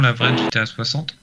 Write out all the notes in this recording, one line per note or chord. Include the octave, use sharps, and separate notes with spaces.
C#3 G#3 B3 E4 G#4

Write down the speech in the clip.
La vraie, j'étais à 60.